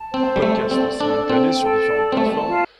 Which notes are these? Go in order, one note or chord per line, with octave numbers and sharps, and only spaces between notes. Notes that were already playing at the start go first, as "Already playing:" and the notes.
Already playing: A5
C4 C5
G3
A3 A4
C4 D5
D4 A4
C4 G5
A4
D5
C4
A3 A5
F4